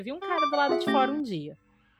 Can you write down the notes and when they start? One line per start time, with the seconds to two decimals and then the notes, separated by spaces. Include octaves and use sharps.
0.21 G4
0.37 D6
0.53 F#5
0.69 F4 G#4 E5
0.87 A3 C#4 G4 A#6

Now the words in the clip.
viu um cara do lado de fora um dia,